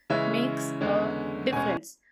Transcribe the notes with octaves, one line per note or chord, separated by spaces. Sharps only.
C#3 E3 G#3 C#4 E5
E2 D3 G#3 C#4
E2 B2 G#3 C#4 G#5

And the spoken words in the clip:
makes a difference